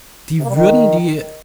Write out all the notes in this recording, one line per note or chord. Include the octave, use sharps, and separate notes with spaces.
C3
A#3
G3
D#3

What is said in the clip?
die würden die